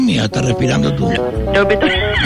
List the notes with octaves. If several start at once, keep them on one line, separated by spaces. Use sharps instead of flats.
F#3
F#3
F3
E3
A#3
B2
A2
G3
G3
F#3
G#3